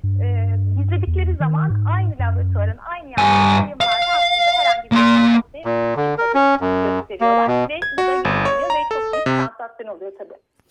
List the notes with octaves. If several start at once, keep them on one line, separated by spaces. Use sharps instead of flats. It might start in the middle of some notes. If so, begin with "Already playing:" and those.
G2
E2
D#3
G#2
F#2
G2 G#5
F5
A#3 C6
A#2
D3
A#4
C#4
F#2
A#3
B2
G#6
F#4
G1
C#5
A#5
A4
D#5
C3